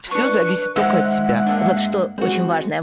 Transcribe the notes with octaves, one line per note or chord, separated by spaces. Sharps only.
D4 B4 C#6
D#3 G#3 C#4 C5 E5 F#5
G2 A#3 D4
G#3 C4 F#4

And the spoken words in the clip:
Все зависит только от тебя. Вот что очень важное.